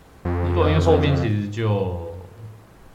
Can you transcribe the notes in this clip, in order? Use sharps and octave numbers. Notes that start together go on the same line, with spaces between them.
F2